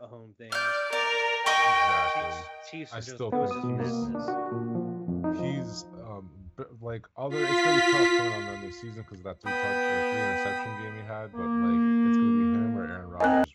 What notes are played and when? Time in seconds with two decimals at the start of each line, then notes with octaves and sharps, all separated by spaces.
0.52 D5 F6 G6
0.93 A#4 D5
1.46 A#4 D#5 G5 C#6
3.32 B3
3.51 D#6
3.64 B2
3.80 A#3
4.02 D2
4.15 D4
4.28 F#4
4.52 A#2
4.75 F3
5.08 F2
5.24 D#4
5.39 F3
7.28 F4 B6
9.46 B3 G5 B5 D#6
11.34 A#3
13.20 C4 D#4 A#4 D#5 G#5 F#6